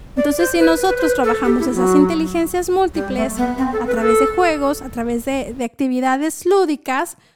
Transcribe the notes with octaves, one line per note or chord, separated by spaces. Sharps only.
D5
C5
B4
B4
C5
B4
A4
G4
E4
F#3
G3
A3
B3
C4
A4
B4
A4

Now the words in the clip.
Entonces, si nosotros trabajamos esas inteligencias múltiples, a través de juegos, a través de, actividades lúdicas,